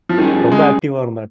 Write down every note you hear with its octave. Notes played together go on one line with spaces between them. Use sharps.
F3
D#3 G3 C#4 G#4
F3
G#3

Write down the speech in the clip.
ரொம்ப ஆக்டிவா இருந்தேன்.